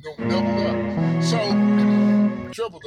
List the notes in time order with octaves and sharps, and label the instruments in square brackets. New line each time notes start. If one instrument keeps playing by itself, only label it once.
[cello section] F2 A#2 G#3
[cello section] B2 F#3 C#5 [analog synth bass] E3
[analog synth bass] G#3